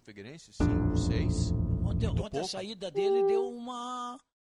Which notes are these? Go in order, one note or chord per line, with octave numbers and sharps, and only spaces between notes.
D#1 A1 F2 D4
G4